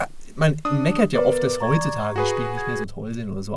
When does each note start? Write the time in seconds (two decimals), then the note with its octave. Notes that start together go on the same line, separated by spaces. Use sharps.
0.65 D4 D#6
1.15 B3 A#4 B4 D5
1.61 A#5 C#6 G#6
2.16 F#4 G#4 B4
2.58 G#6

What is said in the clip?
man meckert ja oft, dass heutzutage die Spiele nicht mehr so toll sind oder so,